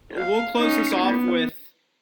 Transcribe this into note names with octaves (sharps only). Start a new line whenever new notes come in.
F5
C#4 D#4
B3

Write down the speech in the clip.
we'll yeah. we'll close this off with with.